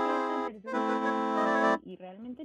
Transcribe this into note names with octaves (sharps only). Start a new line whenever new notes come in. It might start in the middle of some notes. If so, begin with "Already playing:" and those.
Already playing: C4 E4 G#4
C5
C5
A3 C4 E4 B4
B4
C#5
D#5
D5
C#5
D5